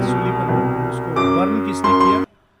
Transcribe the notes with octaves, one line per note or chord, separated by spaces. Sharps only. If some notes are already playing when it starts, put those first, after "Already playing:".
Already playing: C2 B2 G3
C2 B2 G3
F#2 F#3 D6
F#2 F#3 C6
C6